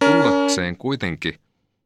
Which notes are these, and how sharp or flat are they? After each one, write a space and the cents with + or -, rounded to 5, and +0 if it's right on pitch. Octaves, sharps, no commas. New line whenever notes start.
C#4 +30 A#4 +0